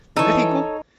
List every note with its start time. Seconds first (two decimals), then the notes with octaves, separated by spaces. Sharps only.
0.17 E3 D#4 A4 C#5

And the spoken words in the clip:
de México.